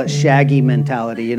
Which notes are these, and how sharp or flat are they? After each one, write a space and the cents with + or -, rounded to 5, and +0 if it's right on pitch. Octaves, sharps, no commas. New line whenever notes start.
D3 -30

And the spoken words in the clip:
it Shaggy mentality. You